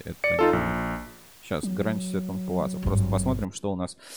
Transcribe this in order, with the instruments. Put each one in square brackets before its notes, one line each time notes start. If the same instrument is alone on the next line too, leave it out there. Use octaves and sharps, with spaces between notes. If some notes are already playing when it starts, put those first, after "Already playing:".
[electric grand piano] D5 C#7
D#4 F4 A4
A#1
[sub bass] F#3
[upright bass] G#1 G2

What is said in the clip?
Это не... Сейчас, Грань Сетон Плаза. Просто посмотрим, что у нас